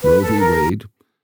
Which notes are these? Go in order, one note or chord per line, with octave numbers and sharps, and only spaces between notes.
B4
A4
A#4